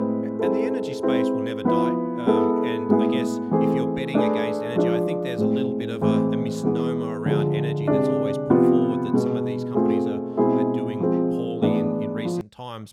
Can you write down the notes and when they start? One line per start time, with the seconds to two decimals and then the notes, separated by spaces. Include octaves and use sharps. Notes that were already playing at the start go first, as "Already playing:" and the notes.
Already playing: A2 G#3 C4 G#4 B4
0.39 G#3 C4 E4 A4
1.02 G#3 C4 E4 B4
1.64 F3 B3 E4 B4
2.26 G#3 B3 E4 A4
2.89 A2 G#3 B3 E4 G#4
3.51 E3 A3 C4 G#4
4.14 A3 D4 G#4 B4
4.76 F3 G#3 D4
5.38 A2 G#3 C4
6.02 A2 E3 G#3 C4
6.63 E3 G#3 B3
7.26 D3 F3 G#3
7.88 C3 G#3 D4
8.50 C3 F3 B3 F4
9.13 B2 G#3 B3
9.75 A3 C4 F4 G#4
10.37 B2 G#3 C4 E4 G#4
11.00 F3 G#3 C4
11.62 A2 E3 G#3 B3 D4
12.25 F3